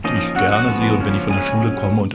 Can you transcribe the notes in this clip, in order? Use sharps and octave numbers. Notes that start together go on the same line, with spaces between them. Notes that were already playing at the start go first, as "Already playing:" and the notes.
F3 A#3 C#4 D#4 D#5
F#3 C#4 F#4 F#5
F#4 F#5
F3 G#3 B3
C#3 F3 A#3 C#4
C#3 G#3 C#4 G#4 G#5
F#3 C#4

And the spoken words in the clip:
die ich gerne sehe. Und wenn ich von der Schule komme und